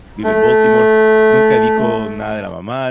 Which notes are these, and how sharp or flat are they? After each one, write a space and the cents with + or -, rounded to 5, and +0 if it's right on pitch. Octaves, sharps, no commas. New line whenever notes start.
A3 -15